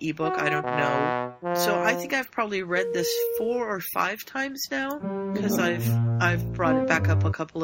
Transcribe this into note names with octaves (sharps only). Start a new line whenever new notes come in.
F#4
B2
F3
A#4
G3
A#2
A#2
A#1
C4
G2